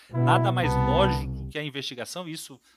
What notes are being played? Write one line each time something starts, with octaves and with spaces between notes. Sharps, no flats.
B2 B3 E4
C2 B3 A5